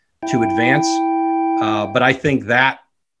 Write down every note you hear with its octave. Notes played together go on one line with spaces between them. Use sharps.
E4 G5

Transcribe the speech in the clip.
to advance. Uh, but I think that